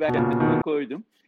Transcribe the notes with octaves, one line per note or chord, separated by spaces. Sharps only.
B2
A#2 C#3
B2 D#3